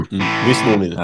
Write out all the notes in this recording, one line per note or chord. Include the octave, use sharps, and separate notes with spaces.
A2 E3